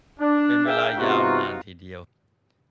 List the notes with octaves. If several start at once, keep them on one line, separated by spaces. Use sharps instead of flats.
D4
G#4 A#4 E5 F5 G5
C3 B3 D#4 F4 F#4